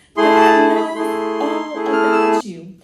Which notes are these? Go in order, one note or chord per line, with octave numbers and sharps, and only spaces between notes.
A3 E4 G#4 C6
A5
B5
B5
A3 E4 G#4 C6
A3 E4 G#4
F6
E6